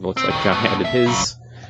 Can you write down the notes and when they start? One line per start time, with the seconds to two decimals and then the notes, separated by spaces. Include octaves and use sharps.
0.17 C4
0.30 D#3 F#3
0.52 A3 B3
0.85 E5
1.06 C#3 F#3